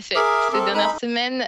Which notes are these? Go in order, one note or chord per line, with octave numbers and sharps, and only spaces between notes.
G#4 A#4 E5 D6
C4 A4
G#3 D#4 B5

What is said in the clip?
fait. Ces dernières semaines,